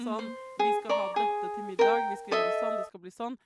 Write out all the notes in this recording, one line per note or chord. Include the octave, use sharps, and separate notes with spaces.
C5
G#4
D5 A#5 C#6
G#4
A#4 G5
A4 D#5 E5